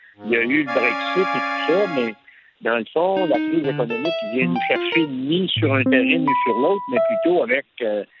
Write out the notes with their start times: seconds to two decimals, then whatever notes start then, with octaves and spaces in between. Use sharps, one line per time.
0.16 G#2
0.67 C#4 D5 F5 G#5 D6
3.17 D#4
3.34 D#4
3.64 D3
3.90 A4
4.05 E5
4.42 F3
4.56 G5
4.76 F4
4.92 A#4
5.57 A2
5.86 C4
6.28 B5
6.97 E5